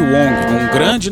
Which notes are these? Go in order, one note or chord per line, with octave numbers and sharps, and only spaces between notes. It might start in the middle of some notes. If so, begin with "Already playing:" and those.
Already playing: A#3
C2 C3 F3
C2 C3 F3